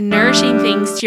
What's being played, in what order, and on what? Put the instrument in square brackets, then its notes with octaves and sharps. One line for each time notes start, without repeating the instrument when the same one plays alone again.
[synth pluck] F3 A3 [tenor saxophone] G3 [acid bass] D4 [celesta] E5 E6 F#6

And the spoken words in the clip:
nourishing things to